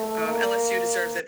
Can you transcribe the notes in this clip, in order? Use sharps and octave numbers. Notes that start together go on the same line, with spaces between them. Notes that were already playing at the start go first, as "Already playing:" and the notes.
Already playing: A3
A#3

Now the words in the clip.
um, LSU deserves it.